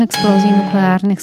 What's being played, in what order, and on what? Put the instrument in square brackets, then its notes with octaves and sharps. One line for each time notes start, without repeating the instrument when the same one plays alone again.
[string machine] D3 F#3 G3 [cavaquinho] G#5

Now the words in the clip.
eksplozji nuklearnych